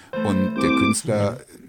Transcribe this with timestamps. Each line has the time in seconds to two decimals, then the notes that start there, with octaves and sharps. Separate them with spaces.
0.13 E3 A3 C5
0.56 C2 C5 D6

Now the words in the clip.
Und der Künstler